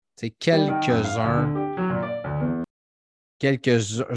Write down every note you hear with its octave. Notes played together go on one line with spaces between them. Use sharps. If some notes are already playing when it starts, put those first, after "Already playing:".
G3
D#3
F#2
F5
D2
D3
G4
F#3
A#2
D5
D2
E2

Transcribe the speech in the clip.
quelques-uns, quelques,